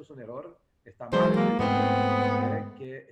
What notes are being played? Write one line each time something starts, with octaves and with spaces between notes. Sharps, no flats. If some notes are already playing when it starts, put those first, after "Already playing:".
E3 F#3 G#3 C5
A#3
G#2 A3 B3 C4